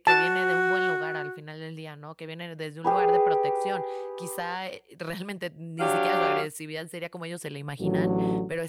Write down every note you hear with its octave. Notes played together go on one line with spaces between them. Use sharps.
F#4 A5
G4 G#4 B4
F#3 D4 G4 F5
A1 D3 F#3